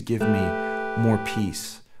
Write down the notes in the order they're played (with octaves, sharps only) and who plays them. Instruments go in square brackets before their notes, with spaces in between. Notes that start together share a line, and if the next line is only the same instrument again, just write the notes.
[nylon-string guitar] A3 [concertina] G4 B4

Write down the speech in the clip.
give me more peace,